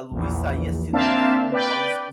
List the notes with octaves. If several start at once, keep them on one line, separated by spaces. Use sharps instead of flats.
A#1 E2
A#3 C4 D4 E5 F5 A5
B4 D5 G5